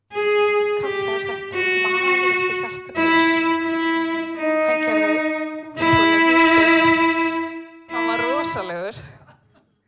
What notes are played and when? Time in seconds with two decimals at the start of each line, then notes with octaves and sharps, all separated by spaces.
0.12 G#4
0.83 G4
1.54 F#4
2.96 E4
3.65 E4
4.37 D#4
5.78 E4
7.90 E4